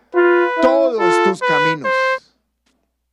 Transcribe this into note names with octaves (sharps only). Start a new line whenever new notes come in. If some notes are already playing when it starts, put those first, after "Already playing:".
F4 B4
E4
F4 A4
B4
C5